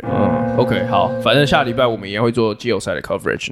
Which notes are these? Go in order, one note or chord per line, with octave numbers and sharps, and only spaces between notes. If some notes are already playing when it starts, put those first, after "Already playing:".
A#2 B3 C5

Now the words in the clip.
嗯，OK，好，反正下礼拜我们也会做季后赛的 coverage。